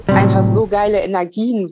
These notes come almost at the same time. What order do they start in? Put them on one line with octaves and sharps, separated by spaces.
G3 C3 F#3 A2